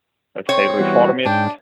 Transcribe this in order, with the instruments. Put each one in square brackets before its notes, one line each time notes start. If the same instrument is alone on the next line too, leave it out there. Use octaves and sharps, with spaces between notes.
[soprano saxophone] C4 [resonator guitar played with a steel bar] C#5 [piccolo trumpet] C#6
[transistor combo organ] E3 G3 B3 [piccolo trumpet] F#4
[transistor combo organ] G#2 [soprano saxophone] D4 [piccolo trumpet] G5